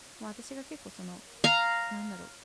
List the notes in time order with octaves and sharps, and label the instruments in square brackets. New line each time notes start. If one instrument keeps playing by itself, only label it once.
[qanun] F5 A#5